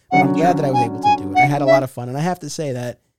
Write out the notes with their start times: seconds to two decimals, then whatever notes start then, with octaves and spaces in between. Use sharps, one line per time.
0.11 D3 F#3 C#4 F#4 F#5
0.74 G#5
1.04 G#5
1.35 F#5
1.66 E5